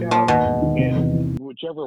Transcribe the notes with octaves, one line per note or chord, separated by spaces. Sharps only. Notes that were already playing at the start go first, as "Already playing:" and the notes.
Already playing: A#2 F#3
F3 A#3
D#2 B2
E1
D#3
C3
E2
E3